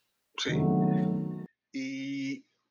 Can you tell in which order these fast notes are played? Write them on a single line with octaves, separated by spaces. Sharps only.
C4 D#3 F#3 A3 B3